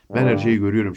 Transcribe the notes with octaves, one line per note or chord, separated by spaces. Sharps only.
G2 D3 G3